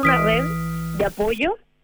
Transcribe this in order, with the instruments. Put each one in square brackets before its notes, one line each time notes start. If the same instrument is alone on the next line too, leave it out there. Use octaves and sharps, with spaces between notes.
[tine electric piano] A#1 E3 F6 [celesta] D#6 B6 D7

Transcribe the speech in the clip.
una red de apoyo